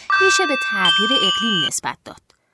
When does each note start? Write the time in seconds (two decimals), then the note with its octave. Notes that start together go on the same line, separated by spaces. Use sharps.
0.10 D6 G6
0.85 G7
1.11 G7
1.23 F#7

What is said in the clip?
میشه به تغییر اقلیم نسبت داد.